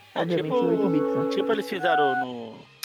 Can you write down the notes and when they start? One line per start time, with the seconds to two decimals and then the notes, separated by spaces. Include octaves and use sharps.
0.22 A4
0.44 C#4 A4 B4
1.78 F#5 F#6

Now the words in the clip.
É, obviamente tipo- em 8 bits, né? Tipo eles fizeram no